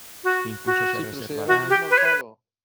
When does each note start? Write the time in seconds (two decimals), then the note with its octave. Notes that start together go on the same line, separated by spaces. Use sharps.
0.24 F#4
0.66 F#4
1.48 F#4
1.69 G4
1.90 B4
1.98 C#5
2.05 B4